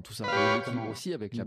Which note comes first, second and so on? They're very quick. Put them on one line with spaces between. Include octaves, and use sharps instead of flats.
B4 F5 G4 C#5